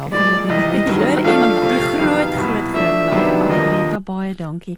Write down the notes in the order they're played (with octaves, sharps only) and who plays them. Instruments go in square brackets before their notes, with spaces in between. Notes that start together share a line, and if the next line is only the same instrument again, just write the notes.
[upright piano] A#2 F3 G#3 [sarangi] D5
[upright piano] C2 C3 E3 [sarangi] D#5
[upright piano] G2 D#3 F#3
[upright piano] F3 A3 D4 F4 A4 [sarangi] F5
[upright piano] C3 F3 A3
F2 C3 D#3 F#3 B3
C2 B2 F#3 B3 E4
[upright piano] F3 A3 D4 [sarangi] E5
[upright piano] C3 D#3 F#3 B3 D4
[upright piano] D#2 D3 F3 A#3 [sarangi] D#5